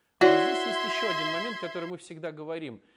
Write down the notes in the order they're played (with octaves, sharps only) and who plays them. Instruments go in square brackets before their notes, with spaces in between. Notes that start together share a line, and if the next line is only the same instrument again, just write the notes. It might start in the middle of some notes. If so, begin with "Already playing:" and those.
[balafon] E4 C#5 D5 [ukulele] F#4 [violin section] E5 C6 G#6